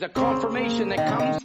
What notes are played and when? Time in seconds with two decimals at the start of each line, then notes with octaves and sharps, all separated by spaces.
0.16 C#3 C4
0.57 A#3
0.97 D#3
1.08 C#3
1.20 D#3